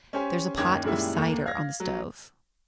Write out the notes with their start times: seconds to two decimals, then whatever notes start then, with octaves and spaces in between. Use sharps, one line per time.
0.13 C#4 G4 C5 G#5
0.58 F#1 D#2 D#3 C#4 D6 G#6
0.83 F#2 A#2 D#3 G3 G#3 E4
1.16 D#2 A3 A#3
1.46 F5 G#6 A#6
1.80 F#3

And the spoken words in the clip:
There's a pot of cider on the stove.